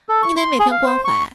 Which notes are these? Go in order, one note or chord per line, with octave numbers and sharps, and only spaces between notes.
A4
C#6
C6
G#4
F5
C5
C#6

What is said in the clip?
你得每天关怀，